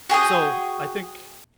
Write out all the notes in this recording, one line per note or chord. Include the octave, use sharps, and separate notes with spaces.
F#4 G#4 G5 D#6